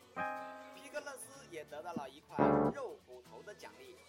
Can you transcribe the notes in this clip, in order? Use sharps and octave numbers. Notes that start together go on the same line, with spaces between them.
C4 D#5 G5 G#5
D2 C#3 G3 A3